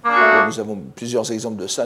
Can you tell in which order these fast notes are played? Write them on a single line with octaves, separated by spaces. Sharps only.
A#3 D4 G#4 F#4 A3